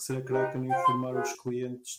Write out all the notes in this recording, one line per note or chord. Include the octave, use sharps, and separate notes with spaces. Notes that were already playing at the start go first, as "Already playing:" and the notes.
D#4 G4 B4
F4 C5 G5
C6
F4 G#4 B4